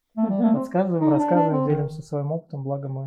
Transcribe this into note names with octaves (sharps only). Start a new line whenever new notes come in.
A3
G3
A3
C4
D#4
D#4
D4
D4
C4
D#3